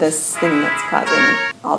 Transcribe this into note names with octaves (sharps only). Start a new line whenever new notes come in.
G#3 C#4 E4
A#4 C#5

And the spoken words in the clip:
this thing that's causing all